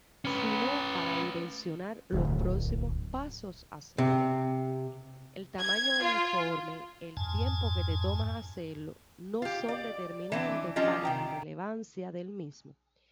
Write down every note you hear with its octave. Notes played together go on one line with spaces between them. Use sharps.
C#4 B4
D1 C2
C3
G#6
F4
F2 G#2 G#5 A5
F4 G4
D5
E3 C4 D4
F3 G3 C#4 D4 F4 D#5
C3 G5 A#5